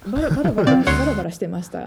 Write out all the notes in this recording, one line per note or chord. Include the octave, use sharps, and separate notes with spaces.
C4 D5
D2 C#5 F#5 C6